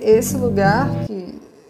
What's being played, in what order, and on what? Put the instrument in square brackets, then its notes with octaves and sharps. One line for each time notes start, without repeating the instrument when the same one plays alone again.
[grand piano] G1
G2
G1
E3
A#2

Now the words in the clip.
esse lugar que